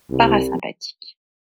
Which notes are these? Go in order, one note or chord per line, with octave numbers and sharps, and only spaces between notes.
C2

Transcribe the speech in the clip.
parasympathique.